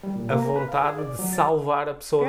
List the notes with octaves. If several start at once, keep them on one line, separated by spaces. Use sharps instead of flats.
G3
A#2
A#3
A#5
B4
F5
G#4
D5
F#3
A6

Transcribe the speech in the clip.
a vontade de salvar a pessoa É.